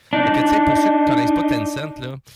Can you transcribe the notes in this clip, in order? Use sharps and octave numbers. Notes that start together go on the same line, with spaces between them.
D4 D#4